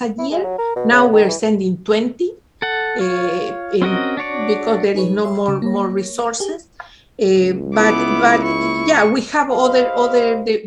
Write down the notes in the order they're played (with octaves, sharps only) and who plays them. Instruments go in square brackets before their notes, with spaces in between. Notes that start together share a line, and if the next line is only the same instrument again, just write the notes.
[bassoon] E4
G#3
F#3
A#4
B2
C#3
D#3
E3
[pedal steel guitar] A4 F#5
F4 C#5
C4 C#4 F#4 A#4 D#5
D4 F#4 C#5 D5
[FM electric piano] D#4 G#4 B4 C#5
C#5 E5 C6
C#3
A#3 C#5
G4 G#4
[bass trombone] C#2
[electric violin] B3 D6 [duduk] E4
[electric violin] C#6
[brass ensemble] E4 G4 C5 D#5 F5